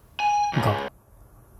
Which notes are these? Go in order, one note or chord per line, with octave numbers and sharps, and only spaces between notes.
G#5
C#2